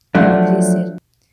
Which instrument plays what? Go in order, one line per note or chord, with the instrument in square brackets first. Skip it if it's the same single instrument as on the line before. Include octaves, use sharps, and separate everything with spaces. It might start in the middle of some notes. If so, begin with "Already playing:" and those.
[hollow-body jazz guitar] F3 F#3 A3 D4